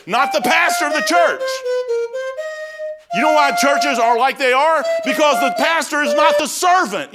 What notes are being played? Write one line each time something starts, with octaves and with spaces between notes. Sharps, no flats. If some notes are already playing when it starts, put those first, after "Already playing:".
G5
F#5
F5
D#5
C5
C5
B4
A#4
C5
D#5
F5
E5
E5
D#5
F5
E5
D5